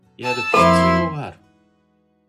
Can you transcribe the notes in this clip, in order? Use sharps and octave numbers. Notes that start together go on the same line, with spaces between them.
A5 E6
F2 A#3 E4 A4 C6 D#6